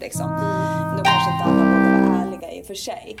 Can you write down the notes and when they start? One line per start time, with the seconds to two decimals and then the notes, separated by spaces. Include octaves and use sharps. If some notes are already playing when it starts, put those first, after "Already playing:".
0.15 G#2 C3 E3 D#4
1.05 G5 A#5 C6
1.45 C2 G4